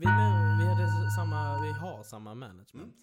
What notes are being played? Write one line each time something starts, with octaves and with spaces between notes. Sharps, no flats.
G#2 A#5 F#6